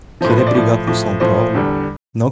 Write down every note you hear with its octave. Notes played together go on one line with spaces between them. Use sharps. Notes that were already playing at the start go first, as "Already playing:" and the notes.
A2 F3 C5
B4
C5
D5
A2 F3
A2 F3
A2 F3 C5
E2 D3 G3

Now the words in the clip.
querer brigar com o São Paulo. Não